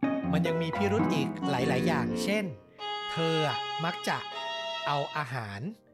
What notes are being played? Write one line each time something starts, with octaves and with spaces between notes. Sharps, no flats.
C#4 D#5
F2
B4 E5
G2 F5 B5
E3 F#3 G#3 B3 D#4 E4
F#2 F#4
A#1 G2
F2
G#4
E5 A#5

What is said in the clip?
มันยังมีพิรุธอีกหลาย ๆ อย่าง เช่นเธออะมักจะเอาอาหาร